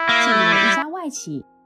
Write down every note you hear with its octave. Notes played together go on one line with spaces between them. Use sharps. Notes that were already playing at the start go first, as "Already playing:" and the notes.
Already playing: E4
A#3
A3
G3